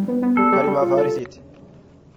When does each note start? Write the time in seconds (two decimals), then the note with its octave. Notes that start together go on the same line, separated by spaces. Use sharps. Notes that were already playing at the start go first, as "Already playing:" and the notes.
Already playing: G3
0.08 B3
0.22 B3
0.37 G3 A4
0.52 G3
0.67 G3
0.82 F4
0.97 A4